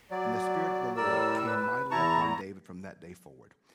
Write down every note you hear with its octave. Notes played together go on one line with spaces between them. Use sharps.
F#3 D5
A2 G3 A#4 D5 E6
B4
E2 E4 A5 A#5 C#6